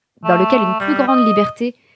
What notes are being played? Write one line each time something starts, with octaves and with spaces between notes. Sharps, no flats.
A3
G3
D#5